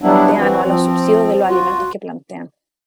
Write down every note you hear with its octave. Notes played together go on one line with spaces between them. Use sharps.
F#3 G3 B3 D4 E4
E3 C4 F#4
F3 C4
F4 F#4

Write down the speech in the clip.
plantean o a los subsidios de los alimentos que plantean.